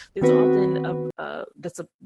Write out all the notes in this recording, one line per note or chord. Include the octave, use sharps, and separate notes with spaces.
D#3 B3 C4 F#4 B4